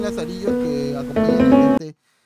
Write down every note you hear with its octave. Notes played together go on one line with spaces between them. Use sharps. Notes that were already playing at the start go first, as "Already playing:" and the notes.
Already playing: A#3
B3
A3
B3
C4
C#4